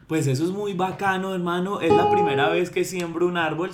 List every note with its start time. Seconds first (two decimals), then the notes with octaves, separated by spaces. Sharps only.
1.90 G#4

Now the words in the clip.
Pues eso es muy bacano, hermano. Es la primera vez que siembro un árbol.